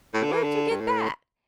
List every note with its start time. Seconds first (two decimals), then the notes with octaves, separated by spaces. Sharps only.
0.14 A2
0.23 D3
0.32 E3
0.43 D3
0.70 G2
0.80 A2